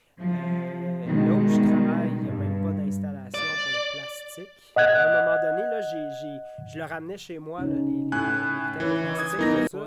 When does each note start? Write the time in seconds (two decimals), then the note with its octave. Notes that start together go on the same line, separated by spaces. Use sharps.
0.19 F3
1.06 B2 D#3 G3 G#3
2.23 G2
3.34 D5
4.76 D#5 F#5 F#6 G#6
7.58 C#3 C#4 D#4
8.12 A2 G#5 F#6
8.80 E3 E4 C#5
9.18 D#6 G#6
9.39 E3 G3 B3 D#4 A#4 A#6